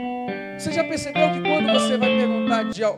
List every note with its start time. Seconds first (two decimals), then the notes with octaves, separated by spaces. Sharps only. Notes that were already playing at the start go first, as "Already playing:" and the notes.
Already playing: B3
0.28 G3
0.71 D4
1.15 F3 F4
1.45 G4
1.60 A3
1.68 E5
1.74 D5
2.02 A3 C5
2.47 C4